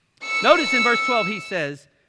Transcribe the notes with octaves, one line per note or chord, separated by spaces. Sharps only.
E6 C#7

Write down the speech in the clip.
Notice in verse 12, he says,